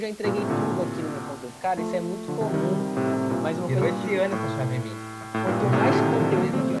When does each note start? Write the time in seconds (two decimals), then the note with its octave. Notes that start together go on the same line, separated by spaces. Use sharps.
0.24 G2 A#2
0.37 A2 C3
0.50 A#2 D3
1.78 F3 A3
2.28 D3 F3
2.41 C3 D#3
2.54 D#3 G3
2.79 C3 D#3
2.96 A2 C3
3.14 A2 C3
3.30 G2 A#2
3.81 G2 A#2
4.32 A2
5.34 A2
5.47 G2 A#2
5.60 A2
5.72 A2 C3
5.85 A#2 D3
6.02 C3 D#3
6.19 D3 F3
6.36 G3 A#3
6.53 A3 C4